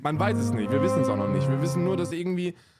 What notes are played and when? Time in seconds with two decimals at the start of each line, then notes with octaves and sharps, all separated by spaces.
0.15 G#2 A#3
0.68 G#2 C4
1.21 F2 C#3 C4
1.74 G#2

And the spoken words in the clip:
Man weiß es nicht, wir wissen es auch noch nicht. Wir wissen nur, dass irgendwie,